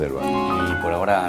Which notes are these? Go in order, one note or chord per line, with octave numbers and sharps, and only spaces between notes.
G#3 C#4 F#4
C6
D#6
F#6
F#6
G#5